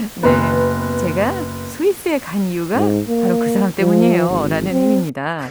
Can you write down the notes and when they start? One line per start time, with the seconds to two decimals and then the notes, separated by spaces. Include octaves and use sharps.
0.23 F#1 B3
2.76 G#2
3.09 A#3
3.80 F3
4.29 G#1
4.71 C4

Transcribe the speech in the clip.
네. 제가 스위스에 간 이유가 바로 그 사람 때문이에요. 라는 의미입니다.